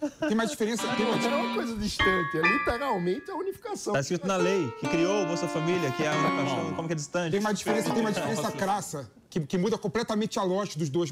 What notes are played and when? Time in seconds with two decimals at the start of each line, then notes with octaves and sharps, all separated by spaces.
0.79 C3 G3 A#3 C4 D4 G4 C#5 D6
1.99 C#6 G#6 A#6 C7 G7
2.43 D6 A6 B6 D7 D#7
4.39 A4 A#4
4.85 D4 F4
6.12 F#3 C#4 C#6
7.68 A#3 D4 E4 F4 G#4 D5
7.86 B3 G#4 A4 D5 D#5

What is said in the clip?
tem uma diferença, tem Não uma é uma coisa distante, é literalmente a unificação. Tá escrito na lei que criou o Bolsa Família, que é a unificação, Calma. como que é distante? Tem uma diferença, tem uma diferença crassa que, que muda completamente a lógica dos dois